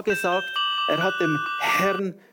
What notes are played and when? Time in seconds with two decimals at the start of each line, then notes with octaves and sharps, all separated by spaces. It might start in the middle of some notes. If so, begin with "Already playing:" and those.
0.10 G6 E7
0.32 G6 G7
0.56 D6 F#7
0.78 D6
1.01 F#6
1.24 F#6
1.46 D6
1.69 D6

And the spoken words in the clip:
gesagt. Er hat dem Herrn